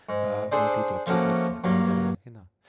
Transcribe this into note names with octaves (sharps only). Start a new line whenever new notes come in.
G#2
D4 G#4 A4 C5 D5
F3 A3 A#3 C#4 F#4 D6
G2 F#3 A#3